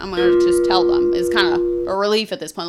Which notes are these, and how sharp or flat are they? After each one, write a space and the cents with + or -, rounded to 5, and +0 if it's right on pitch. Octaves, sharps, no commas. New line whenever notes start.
F4 +0 B4 -45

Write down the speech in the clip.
I'm gonna just tell them. It's kind of a relief at this point.